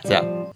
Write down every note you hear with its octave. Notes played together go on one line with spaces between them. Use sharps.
F3 G3 C4